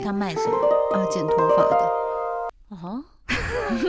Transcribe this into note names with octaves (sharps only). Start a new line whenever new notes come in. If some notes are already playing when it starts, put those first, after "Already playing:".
Already playing: G4
A4
A#4
C5
D5
D#5
D#5
A#4
C5
D5
D#5
F5